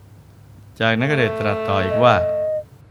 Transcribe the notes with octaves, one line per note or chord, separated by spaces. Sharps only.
A3
D#5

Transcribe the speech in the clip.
จากนั้นก็ได้ตรัสต่ออีกว่า